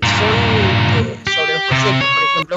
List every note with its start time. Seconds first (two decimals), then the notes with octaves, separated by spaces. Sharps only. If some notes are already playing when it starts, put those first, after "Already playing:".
0.03 G2 A#2
1.27 G4
1.72 C3
2.01 C#5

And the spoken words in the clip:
son eh, sobre los proyectos, por ejemplo.